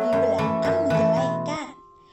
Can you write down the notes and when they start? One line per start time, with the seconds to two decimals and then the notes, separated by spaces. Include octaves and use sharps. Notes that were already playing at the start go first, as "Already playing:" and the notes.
Already playing: F#3 A3
0.13 F#2
0.38 E3 A3
0.64 F#2
0.90 E3 A3
1.16 B2